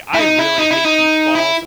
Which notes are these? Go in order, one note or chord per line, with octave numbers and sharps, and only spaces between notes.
E4
D#4
E4
D#4
E4
D#4
E4